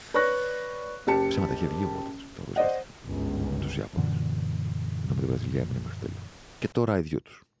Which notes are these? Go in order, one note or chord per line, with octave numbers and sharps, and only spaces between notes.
B4 C#5 D5 C#6 F#6 A#6
F#1 G4 A5 C#7
C5 D5 D#5 F#5
G1 C#2 G#2
F#2 A#2 D3 E3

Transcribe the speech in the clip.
Ψέματα είχε βγει ο Μόντριτς, τώρα το σκέφτηκα. Με τους Ιάπωνες. Ενώ με την Βραζιλία έμεινε μέχρι τέλους. Και τώρα οι δυο τους.